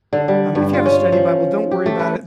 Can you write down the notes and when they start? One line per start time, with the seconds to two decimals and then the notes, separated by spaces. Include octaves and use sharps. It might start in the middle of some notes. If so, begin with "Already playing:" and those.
0.13 D3
0.28 G3
0.55 G2
0.73 F4
0.86 C#4
1.12 F3
1.71 G4
1.86 A3
1.99 B4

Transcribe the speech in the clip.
Um, if you have a study Bible, don't worry about it.